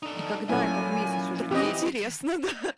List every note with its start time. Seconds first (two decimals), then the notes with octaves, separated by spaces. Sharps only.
0.03 D4 D#4 A4
0.49 A#2 F#3 A3 C#4 E4 G#5
1.51 E3 C4 G4 B4 D#5